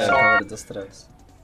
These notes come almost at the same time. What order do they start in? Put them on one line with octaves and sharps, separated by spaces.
F5 C#6 A#5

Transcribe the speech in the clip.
É. Cavaleiro das Trevas.